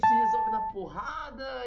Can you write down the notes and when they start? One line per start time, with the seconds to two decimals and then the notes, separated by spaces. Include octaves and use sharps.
0.03 A5